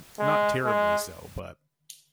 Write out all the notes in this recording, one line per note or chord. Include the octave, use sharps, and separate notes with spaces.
G#3
G#3